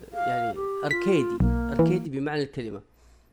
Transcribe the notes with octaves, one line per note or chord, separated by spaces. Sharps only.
F5
G4
F4 B6
B1 A#3
E3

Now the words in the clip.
يعني arcade ي arcade ي بمعنى الكلمة.